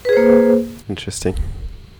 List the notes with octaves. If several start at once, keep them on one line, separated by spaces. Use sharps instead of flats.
A#3 G#4 B4 C5